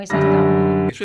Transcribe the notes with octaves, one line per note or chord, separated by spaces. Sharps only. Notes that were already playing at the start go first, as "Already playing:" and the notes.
F#2 D3 G3 A#6